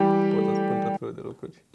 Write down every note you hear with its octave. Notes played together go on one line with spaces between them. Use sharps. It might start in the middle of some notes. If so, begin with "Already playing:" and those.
Already playing: E3 G3 G4
A3